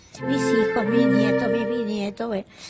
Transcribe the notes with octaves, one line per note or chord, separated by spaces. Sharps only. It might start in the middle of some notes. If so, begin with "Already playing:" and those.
C3 F3 C4 A4 C5
C3 G3 C4 A#4 D5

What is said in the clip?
Mis hijos, mis nietos, mis bisnietos.